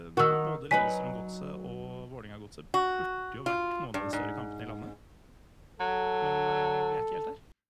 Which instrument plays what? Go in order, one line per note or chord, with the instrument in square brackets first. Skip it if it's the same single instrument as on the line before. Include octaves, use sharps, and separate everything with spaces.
[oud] D#3 F#4 [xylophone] A#4 E6
[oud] F#3 D#4 B4 [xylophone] G#5 B6
[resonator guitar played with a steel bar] F#4
F4
G2
G#2
[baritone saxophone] F#3 [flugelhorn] A4